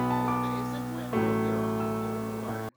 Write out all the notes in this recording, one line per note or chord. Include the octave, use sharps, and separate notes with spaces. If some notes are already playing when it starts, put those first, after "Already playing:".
Already playing: B1 B2 B3 B5
A5
D6
A1 A2 F#3 A3
E6
A2 A3